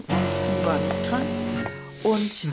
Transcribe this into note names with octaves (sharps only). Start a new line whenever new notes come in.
F#1 F#2 A#3 D4 F4
F6 A#6 C#7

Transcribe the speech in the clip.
und die war nicht krank. Und